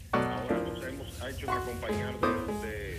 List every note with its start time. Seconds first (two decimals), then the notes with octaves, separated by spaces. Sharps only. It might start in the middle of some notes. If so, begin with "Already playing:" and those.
0.13 B2 F#3 A4 D5 F#5 C#6
0.49 E3 F3 A#3 D4
1.48 F#4 C6 C#6
1.89 G#3
2.23 A2 B3 C5 D6 D#6
2.48 G#3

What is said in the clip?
ahora nos hemos hecho acompañar de,